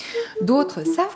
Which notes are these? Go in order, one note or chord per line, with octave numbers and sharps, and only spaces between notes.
A#4
A4
F#4
E4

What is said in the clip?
D'autres savent